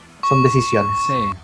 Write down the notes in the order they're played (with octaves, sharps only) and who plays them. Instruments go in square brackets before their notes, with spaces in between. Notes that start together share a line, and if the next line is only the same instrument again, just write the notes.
[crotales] C#6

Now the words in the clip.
son decisiones.